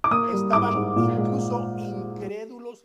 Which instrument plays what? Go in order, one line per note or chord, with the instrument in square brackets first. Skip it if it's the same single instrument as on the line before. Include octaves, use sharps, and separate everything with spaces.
[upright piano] D6
A#3 D#6
G3
G#2 D6
G#2
A#2
G#3